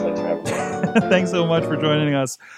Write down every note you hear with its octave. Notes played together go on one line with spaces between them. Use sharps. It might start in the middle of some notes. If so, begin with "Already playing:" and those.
Already playing: F3 G#3 B3 D4
A5
D3 F#3 A#3 G#5
F#5
F#5
F#5
F3 A3 C4 F5
D#5
E5
D#5
E5
A#2 F#3 A#3 D4
D#5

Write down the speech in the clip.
Thanks for having me on. Thanks so much for joining us.